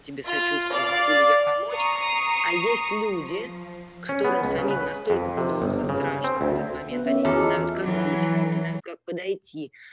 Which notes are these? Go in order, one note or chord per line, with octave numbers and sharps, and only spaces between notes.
F4
D5 F5
A#5 C#6 D#6 C7
F3
C#4
B3
C#2
C#3
B4
F2
C3
G1
C#3
C4
D2
B3 B4
C#4 C#5 E5
E2 F#4 A4 A#5 D6 F6
F4 D#5
E3 F#3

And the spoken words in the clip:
тебе сочувствую, могу ли я помочь? А есть люди, которым самим настолько плохо, страшно в этот момент, они не знают, как быть, они не знают, как подойти,